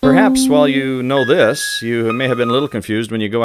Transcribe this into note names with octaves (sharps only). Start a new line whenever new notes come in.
C4
G#6
D#6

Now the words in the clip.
Perhaps while you know this, you may have been a little confused when you go